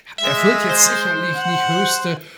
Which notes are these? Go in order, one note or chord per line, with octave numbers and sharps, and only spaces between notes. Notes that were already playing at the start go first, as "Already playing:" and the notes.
G#3 E5
C5
F#5